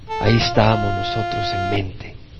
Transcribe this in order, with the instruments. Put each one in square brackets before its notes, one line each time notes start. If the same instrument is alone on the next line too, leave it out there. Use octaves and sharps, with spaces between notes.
[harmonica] A4
G4
F4
D4
F4